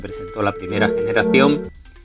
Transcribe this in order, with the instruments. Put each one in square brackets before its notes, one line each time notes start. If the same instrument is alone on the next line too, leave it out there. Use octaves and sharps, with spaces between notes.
[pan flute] A4
[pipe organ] F#3 A3 [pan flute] A#4
[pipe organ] F#3 A3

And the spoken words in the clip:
presentó la primera generación